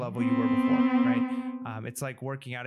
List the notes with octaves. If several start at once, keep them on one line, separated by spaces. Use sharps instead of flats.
B3 C4